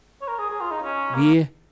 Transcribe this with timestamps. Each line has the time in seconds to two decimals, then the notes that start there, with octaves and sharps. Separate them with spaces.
0.21 C#5
0.28 A#4
0.39 G#4
0.50 G#4
0.61 F4
0.71 D#4
0.83 C#4
1.15 A#3